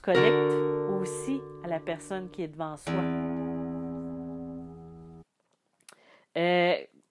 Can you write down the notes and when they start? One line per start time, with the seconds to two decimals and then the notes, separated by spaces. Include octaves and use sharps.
0.15 D3 F#4 A#4
2.87 E2 C4 D5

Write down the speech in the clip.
connecte aussi à la personne qui est devant soi. Euh,